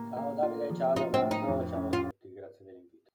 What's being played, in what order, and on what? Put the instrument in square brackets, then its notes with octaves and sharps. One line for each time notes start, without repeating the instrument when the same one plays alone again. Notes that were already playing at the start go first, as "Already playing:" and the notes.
Already playing: [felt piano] A2 A#3
A#3
F4
F3
[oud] D#4 [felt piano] F4
[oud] C4
[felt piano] A2
[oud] D#4
[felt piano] F2
C#4
[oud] F4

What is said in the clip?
Ciao Davide, ciao Leonardo, ciao a tutti, grazie dell'invito.